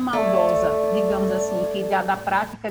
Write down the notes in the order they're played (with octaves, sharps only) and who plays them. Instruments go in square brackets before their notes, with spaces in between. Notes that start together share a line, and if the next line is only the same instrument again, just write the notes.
[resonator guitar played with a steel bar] A3 [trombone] A4 [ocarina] D5